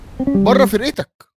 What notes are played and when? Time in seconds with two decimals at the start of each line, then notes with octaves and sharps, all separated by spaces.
0.20 C4
0.27 C#4
0.34 G3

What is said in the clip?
بره فرقتك